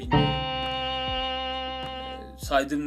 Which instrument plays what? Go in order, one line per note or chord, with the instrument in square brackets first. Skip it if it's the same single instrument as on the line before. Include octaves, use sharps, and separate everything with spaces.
[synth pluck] B1 D3 A#5 [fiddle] C4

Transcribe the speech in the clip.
bilmiyorum saydığım